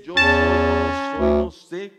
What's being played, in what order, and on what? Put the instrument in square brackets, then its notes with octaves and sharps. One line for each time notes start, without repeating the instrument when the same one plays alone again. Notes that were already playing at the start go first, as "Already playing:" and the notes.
[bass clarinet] E2 [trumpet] C#4 [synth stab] A5
[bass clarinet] D2